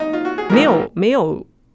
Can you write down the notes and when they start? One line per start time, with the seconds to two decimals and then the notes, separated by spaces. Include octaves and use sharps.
0.00 D#4
0.13 F4
0.25 F#4
0.38 G#4
0.50 A#1 G#2 F3 A#4
0.68 A#4